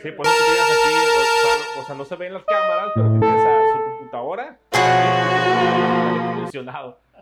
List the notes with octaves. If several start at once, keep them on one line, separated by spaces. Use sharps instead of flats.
A#4 A5 A#5
D#5
A2
A4
B2 F3 F#4 G#4 C#5 F#5
F3 A#3